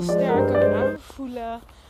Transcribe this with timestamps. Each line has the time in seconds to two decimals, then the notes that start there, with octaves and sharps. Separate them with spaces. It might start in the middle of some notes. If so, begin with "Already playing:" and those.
Already playing: F3
0.09 G#3 D5
0.18 C5
0.29 A#4
0.34 G2 C5
0.48 C5
0.55 D5
0.59 G#3 C5
0.81 C5